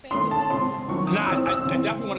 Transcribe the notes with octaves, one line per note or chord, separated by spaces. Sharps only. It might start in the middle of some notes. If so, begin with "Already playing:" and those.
D#3 A3 C#4 C6
A5
C#3 G#3 C4 C6
D#3 F#3 C#4 C#6
D#6
E3 C4 E6
E6
C#3 E3 C4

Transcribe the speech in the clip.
Fame with me. Nah, I, I definitely want